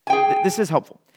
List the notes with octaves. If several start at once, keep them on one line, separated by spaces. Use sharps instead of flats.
G#4 G5 G#5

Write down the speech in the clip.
Th- this is helpful.